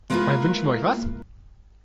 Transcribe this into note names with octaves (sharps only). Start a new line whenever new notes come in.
G#3 A#3 E4 F4 A#4 B4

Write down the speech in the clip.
Dann wünschen wir euch was?